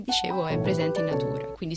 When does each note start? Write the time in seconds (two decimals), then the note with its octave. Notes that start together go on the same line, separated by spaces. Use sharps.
0.09 F#5 A5
0.30 G5 B5
0.50 B1 A2 E3 A4 C#5
0.65 G4 B4
0.81 G4 B4
0.96 B4 D5
1.11 C#2 B2 A4 C#5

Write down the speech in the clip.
dicevo è presente in natura, quindi